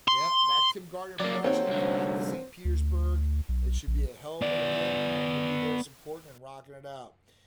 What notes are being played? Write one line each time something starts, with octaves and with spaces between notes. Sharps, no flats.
C6
F#3 A#3 D5
D#2 F#3 C4 A4 C#5 G5
C2 D3
D2
B1
A#1
B3 D5